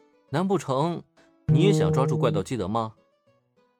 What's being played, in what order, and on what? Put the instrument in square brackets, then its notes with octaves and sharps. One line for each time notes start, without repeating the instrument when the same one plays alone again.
[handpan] D#3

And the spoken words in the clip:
难不成你也想抓住怪盗基德吗？